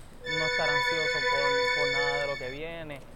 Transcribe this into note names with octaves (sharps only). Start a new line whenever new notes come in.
B4 A6 C#7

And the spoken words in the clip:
no estar ansioso por, nada de lo que viene,